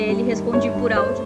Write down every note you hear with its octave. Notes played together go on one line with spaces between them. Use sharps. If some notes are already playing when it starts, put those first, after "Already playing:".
Already playing: G1 G2
G3
D#3
G1 C#5
G2
A3 C5